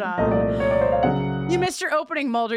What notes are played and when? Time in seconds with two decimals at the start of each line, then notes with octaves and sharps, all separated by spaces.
0.18 C2 A#2 F3 A3 D#5
0.32 D5
0.60 C#5
0.71 D5
0.81 C5
0.92 F5
1.03 C#3 F#3 F#5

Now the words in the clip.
Mm. on. You missed your opening, Mulder.